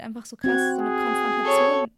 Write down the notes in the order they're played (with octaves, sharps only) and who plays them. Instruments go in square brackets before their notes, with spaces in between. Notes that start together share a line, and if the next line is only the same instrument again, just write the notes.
[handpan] C4 F#4 F#5 [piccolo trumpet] G#6
[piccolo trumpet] G#4
[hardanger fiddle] A4 C#5